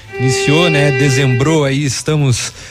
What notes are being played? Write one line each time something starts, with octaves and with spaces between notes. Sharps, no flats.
G4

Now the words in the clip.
Iniciou, né? Dezembrou aí, estamos